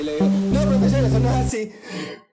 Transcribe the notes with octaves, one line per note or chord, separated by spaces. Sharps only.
G3
C2
C3
C2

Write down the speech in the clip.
y le dijo, no, profesor, eso no es así.